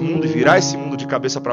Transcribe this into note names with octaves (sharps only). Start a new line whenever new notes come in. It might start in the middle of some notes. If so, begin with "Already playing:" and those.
Already playing: D#3 E3
D#3
C#3